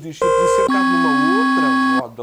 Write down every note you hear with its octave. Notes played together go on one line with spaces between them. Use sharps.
A#4 C5 C6
C4 C#6 G#6